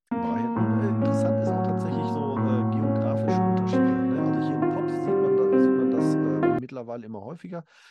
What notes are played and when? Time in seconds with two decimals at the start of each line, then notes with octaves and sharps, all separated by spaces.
0.11 A#3
0.56 A2
1.02 C#4
1.47 F#3
1.92 A#3
2.36 A2
2.83 C#4
3.28 F#3
3.73 C4
4.18 D#3
4.62 F4
5.07 G3
5.53 C4
5.98 D#3
6.43 F4